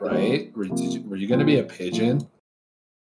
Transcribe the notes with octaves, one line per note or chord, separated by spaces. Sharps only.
E3 G3 A#3 D4 F#4
C3 F3 A#3
A#2 F3 G#3 C4 F4
A#2 F3 A3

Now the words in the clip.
right? Were, did you, were you gonna be a pigeon?